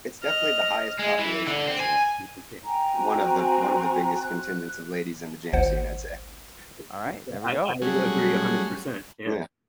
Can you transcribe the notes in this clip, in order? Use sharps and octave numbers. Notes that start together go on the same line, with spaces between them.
D#5 F6
G#3
E3
D3
C4
G#5
G5 G#5 A#5
C4 F#4
F#6
G#1 C#2 C5 F#5
F#3 G3 A3 C#4 F#4 G#4